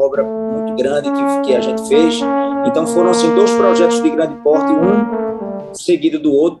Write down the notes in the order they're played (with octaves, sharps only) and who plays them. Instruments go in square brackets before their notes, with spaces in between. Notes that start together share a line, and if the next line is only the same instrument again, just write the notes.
[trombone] A3
C#4
A3
A#3
C#4
C#4
A#3
C#4
A#3
A3
G3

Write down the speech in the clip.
obra muito grande que, que a gente fez. Então foram assim dois projetos de grande porte, um seguido do outro.